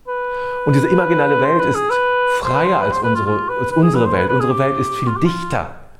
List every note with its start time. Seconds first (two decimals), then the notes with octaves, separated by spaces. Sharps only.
0.08 B4
1.44 C5
1.59 B4
1.75 G#4
1.90 B4
2.45 C5
2.54 B4
2.64 C5
2.81 B4
2.92 C5
3.03 B4
3.15 F4
3.26 F4
3.49 B4
3.71 B4
3.83 G#4
3.95 B4
4.06 C5
4.17 B4
4.29 B4
4.40 G#4
4.51 G4
5.08 F4
5.16 G4
5.25 F4